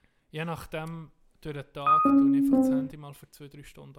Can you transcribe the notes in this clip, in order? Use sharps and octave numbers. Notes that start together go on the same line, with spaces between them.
D#6
C#4
C4